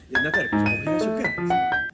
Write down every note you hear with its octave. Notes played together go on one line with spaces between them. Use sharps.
G#6
A6
G#2
D#7
D#4
A3
B6
F3
F#5
G6